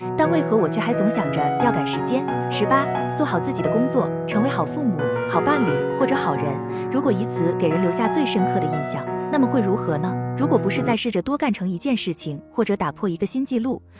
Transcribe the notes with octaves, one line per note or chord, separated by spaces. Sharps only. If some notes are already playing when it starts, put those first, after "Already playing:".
Already playing: B2 F#3
E3 C#5
E3
E3 D#5
E5
C#3
F#5
C#3 G#5
F#3 A#5
B2 G#5
C#5
F#3 D#5
E5
F#5
B2 G#5
F#3
E5
E3 D#5
E3
B2 C#5
B2
A#2 B4
A#4
F#3 G#4
A#4
A#4
C#3 B4
A#5
F#3
G#5
A#2
F#3
B2
F#3
F#3 E5
F#3 G#5
B2 F#5
B2 E5
F#3
B2
F#3
B2
E3
C#3